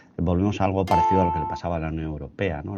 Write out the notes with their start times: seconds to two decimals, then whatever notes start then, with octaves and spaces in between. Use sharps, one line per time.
0.87 F4 A4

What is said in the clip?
volvemos a algo parecido a lo que le pasaba a la Unión Europea, ¿no?